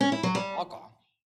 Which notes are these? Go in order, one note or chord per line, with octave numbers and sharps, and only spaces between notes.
C#4
E4
F#3
G3